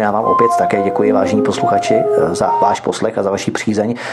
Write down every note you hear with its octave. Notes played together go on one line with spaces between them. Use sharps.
C6
F5
B4
C4
G#4
F5
E5
G#4
A#5